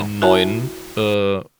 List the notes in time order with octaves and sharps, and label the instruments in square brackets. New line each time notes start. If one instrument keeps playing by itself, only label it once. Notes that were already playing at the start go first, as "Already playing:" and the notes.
[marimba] E4 F#4 E5 G#5 A5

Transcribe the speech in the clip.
Einen neuen äh,